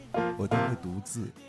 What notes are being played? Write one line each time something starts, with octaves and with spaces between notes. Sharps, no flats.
F3 A#3 F4
C3 F3 A#3 F4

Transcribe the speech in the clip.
我都会独自